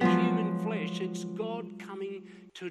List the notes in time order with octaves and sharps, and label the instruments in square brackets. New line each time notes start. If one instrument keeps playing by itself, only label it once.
[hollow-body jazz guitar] F3 B3 [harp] F#3 G#3 F4